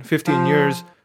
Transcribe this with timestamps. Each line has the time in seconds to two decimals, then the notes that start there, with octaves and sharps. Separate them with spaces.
0.28 F3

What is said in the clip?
15 years,